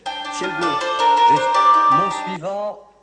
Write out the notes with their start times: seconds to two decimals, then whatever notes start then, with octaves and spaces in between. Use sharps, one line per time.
0.06 D4 G5
0.25 D4
0.43 F4
0.61 A4 D5
0.80 A4 C5
0.99 D4 A#4
1.17 D4 A#4
1.36 D4 C5
1.54 G4 D5
1.74 D#4
1.92 G4
2.11 D4